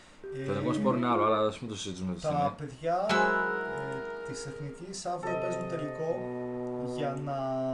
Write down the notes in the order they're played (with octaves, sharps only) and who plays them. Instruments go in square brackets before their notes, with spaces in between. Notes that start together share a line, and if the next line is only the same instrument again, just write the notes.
[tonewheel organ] G4
D#4
G#3
E4
F4
A4
[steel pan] F#3 G#3 C5 [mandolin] E4 F#5 E6 [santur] G#4 [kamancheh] A#4
[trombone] C3 [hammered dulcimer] A4 D#5
[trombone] B2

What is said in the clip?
Το εθνικό σπορ είναι άλλο, αλλά ας μην το συζητήσουμε. Τα παιδιά ε, της εθνικής αύριο παίζουν τελικό για να